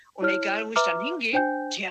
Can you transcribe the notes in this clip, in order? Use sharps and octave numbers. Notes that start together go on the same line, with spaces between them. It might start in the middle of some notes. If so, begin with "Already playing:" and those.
E4 C#5 F6
B4 E5 A#5 D6 F6
D4 C5 G5 G#5 G6